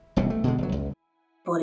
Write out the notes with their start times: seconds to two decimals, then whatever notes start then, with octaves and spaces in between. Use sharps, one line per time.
0.16 E1 C2 B2
0.30 A3
0.44 B2 D3 G#3
0.58 G1 F#3
0.72 C#2